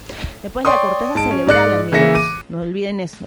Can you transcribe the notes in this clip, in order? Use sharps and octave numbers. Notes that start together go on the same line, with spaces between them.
C#5 D5 G5 C6 C#6 D#6
G#2 A5 D7
C#4
G#2 D5 F#6 C#7
C#3 E3 A#3 E5 A#6 C#7
D6 D#7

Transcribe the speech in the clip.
Después la corteza cerebral, amigos. No olviden eso.